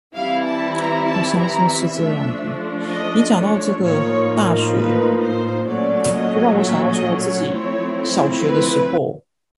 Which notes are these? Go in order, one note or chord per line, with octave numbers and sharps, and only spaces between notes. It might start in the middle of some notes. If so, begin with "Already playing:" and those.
E3 G3 C4 E4 F5
A5
A#5
A5
A#5
E5
F3 A3 D4
D#5
C#5
A2 F3 A#3 D#4 C#5
B4
C5
A#2 F#3 A3 C#4 D5
D#5
E5
D#5
C#5
F3 A3 C4 E4
B4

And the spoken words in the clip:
我相信是这样的。你讲到这个大学，就让我想到说，我自己小学的时候，